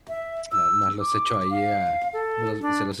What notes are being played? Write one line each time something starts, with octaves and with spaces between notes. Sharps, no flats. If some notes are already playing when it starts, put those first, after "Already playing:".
E5
E6
D6
F5
A4
D4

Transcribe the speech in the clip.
La- más los echo ahí a... los- se los